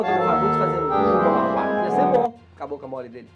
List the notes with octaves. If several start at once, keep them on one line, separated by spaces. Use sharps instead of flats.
G#2 F3 F#4 C#5 F5 A5
D#2 A4 A#4
D2 G2 D4 G4 G#4 G5
G3 A#3 C4 E4 C5
G#3 G#5
D3 F#3 B3